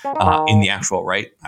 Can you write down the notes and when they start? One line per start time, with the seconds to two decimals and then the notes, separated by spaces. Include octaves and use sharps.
0.05 C#4
0.15 D#4
0.26 D#3